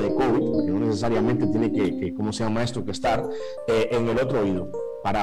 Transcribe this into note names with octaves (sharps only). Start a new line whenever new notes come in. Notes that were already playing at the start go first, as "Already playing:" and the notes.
Already playing: F#4 G4 A4 A#4 C5
D#4
D#4
A#3
D#4
D4
F#4
D#4
D#4
D4
C4
C4
C5
A#4
A4
C5
D5
C5
D5
D#5
D5
A#4
C5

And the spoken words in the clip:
de COVID, porque no necesariamente tiene que, que ¿cómo se llama esto?, que estar eh, en el otro oído, para